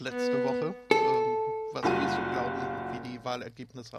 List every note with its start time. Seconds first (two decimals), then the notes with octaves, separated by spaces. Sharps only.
0.10 B3
0.91 A4
1.83 F#1 G3 F4 F#4 D#7